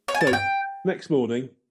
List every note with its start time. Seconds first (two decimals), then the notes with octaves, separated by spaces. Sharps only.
0.08 C#5
0.14 G#5
0.21 A5
0.27 C#5
0.33 G5